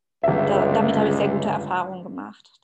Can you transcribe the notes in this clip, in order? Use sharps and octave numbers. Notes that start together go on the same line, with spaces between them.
G1 C#2 E5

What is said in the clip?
da, damit habe ich sehr gute Erfahrungen gemacht.